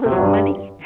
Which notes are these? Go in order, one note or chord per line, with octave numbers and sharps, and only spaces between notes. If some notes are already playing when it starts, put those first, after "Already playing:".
C3
F#3
G2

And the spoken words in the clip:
this money,